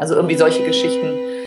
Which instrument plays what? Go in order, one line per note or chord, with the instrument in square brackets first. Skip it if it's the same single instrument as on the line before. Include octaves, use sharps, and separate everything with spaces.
[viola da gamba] C4 B4